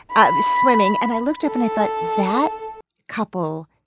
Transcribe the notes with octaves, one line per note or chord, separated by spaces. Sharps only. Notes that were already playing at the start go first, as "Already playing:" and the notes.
B5
A4